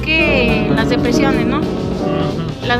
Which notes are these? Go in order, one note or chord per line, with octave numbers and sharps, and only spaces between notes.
E4
A#2 D#3 F#3 A3 D#4
D3 D4
C#3 C#4
D3 D4
A#2 D#3 F#3 A3 D#4
G3 B3 D4 F#4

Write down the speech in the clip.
que las depresiones, ¿no? Las